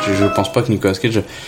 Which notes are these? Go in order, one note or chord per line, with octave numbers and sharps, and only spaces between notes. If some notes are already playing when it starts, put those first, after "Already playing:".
Already playing: E3 G#3 C4 D#4
E5